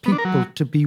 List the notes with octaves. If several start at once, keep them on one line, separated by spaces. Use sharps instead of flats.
B3
D4
A#4
F#3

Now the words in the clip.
people to be